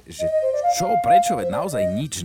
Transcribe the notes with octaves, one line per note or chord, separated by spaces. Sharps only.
D#5
D#5
C5
D5
F5
C5
D5
D5
D#5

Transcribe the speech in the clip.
že čo, prečo, veď naozaj nič